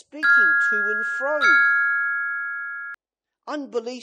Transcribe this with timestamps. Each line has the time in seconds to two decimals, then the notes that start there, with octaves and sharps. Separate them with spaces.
0.23 F6 G#6
1.41 E6 F6 G#6 C#7